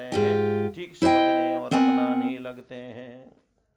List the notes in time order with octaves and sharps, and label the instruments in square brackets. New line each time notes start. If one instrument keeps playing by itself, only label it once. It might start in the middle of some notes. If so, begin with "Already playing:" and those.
[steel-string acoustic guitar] G#2 F4 G4
E4 C5 C#5 D#5 G5
B3 C4 A#4 F#5 G#5